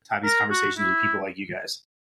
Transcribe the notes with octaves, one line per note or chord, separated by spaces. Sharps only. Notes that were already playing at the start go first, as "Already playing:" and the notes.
A#4
F#4
E4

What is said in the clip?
To have these conversations with people like you guys.